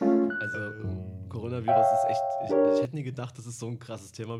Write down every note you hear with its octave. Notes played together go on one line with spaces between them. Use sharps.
G#3 A3 C#4 F4
F#6
F#2
C#5 E5 F5 G5
D4 G4 A#4 C#5